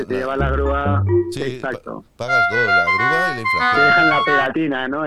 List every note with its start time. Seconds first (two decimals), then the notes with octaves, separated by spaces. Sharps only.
0.40 C#2
0.65 D#4 D#6
0.86 G2
1.07 F4 G#4
2.28 F5
2.53 B4
2.67 F5
2.87 C6
2.98 F#4
3.45 C6
3.60 B3
3.75 F5
4.10 C#6
4.27 F#4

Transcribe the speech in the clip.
Si te lleva la grúa. Sí, Exacto. pagas dos, la grúa y la infracción. Te dejan la pegatina, ¿no?